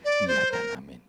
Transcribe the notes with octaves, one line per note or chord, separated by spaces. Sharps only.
D5
C5
A#4